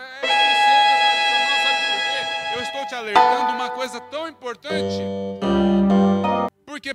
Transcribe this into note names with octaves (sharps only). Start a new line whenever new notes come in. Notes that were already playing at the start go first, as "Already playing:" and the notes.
E5 G#5
B3 A4 B4 F#5 B5
G2
C#2 C#3 G3
G2 F4
A#3 C4 D5 D#5